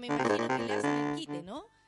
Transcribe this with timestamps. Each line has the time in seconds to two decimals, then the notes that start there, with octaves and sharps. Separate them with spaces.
0.09 D3
0.19 C3
0.24 A#2
0.28 G#2
0.38 A#2
0.49 C3
0.58 A#2
0.68 G#2
0.83 D3
1.28 D3